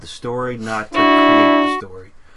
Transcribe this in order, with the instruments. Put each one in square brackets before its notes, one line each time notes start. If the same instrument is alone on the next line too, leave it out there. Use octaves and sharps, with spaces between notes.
[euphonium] D4 [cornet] E4 [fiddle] F#4